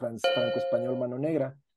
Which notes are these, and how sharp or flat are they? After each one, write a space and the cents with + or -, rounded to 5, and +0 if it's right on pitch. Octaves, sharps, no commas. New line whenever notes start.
C5 +35 F5 +0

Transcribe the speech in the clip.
franco-español Mano Negra,